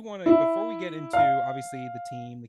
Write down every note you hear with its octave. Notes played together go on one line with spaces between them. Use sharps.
E4
F5